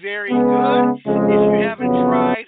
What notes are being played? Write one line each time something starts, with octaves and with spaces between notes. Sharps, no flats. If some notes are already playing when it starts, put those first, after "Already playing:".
C#3 G#3 B3
F2 C#3 G#3
F2 C#3 F#3 B3